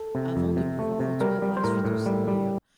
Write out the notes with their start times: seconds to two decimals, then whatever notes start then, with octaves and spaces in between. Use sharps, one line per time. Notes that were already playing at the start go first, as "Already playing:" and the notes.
Already playing: A4
0.15 C3
0.36 F2
0.56 C3
0.79 A3
1.00 C3
1.20 G3 A#4
1.42 G3
1.57 C5
1.64 A2 A#4
1.85 A2
2.06 G3
2.27 G3